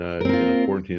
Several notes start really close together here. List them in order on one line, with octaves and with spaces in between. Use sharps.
A#4 C4 A#3 F4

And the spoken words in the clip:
a in a quarantine